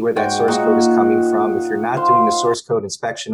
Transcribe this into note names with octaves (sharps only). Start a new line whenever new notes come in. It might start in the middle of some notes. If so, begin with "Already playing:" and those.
G#2 F#4 C#5 G5
A#2 D#4 F#4
C5 F5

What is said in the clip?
where that source code is coming from, if you're not doing the source code inspection